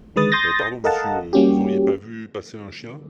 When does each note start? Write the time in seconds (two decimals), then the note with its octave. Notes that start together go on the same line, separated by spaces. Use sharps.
0.16 D3 D#3 G#3 B4 D#6 A6
0.32 C6 D#6 G6 A6 A#6
0.84 A4 A#4 D#5 F5 F#5 A5
1.33 G3 A#3 C#4 F#4 G4